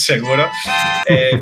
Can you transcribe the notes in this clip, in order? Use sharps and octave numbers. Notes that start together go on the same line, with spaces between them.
A5 B5
F5 G5 A5 C6 D#6 E6